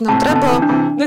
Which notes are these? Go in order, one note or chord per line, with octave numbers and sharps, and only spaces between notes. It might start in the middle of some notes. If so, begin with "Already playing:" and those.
A2 C3 A5
B2 D3
A5
D3
C3 E3
D4
C3 E3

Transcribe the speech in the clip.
нам треба. Не